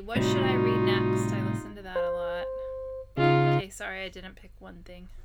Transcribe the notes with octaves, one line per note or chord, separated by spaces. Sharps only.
A2 C3 G3 D#4 F4 F#4
C5
C#3 D#4 F4